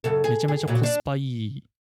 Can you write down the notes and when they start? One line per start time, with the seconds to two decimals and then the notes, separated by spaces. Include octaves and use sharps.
0.04 F#2 C#3 A4
0.24 G#4
0.48 G#4
0.68 A#2 C#3 F#3
0.83 D4